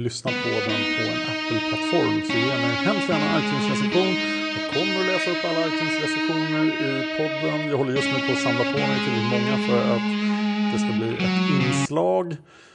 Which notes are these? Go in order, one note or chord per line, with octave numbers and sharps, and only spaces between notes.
B3
D#4
C#4
G#3
D#4
D#4
C#4
G#3
F#3
C#3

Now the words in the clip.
lyssnar på den på en Apple-plattform. Så ge mig hemskt gärna en iTunes-recension. Jag kommer att läsa upp alla iTunes-recensioner i podden. Jag håller just nu på att samla på mig tillräckligt många för att det ska bli ett inslag.